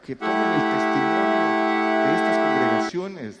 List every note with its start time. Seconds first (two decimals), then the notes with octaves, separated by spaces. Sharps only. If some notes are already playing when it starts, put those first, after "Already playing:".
0.21 A3 E4 G4 E5 F#5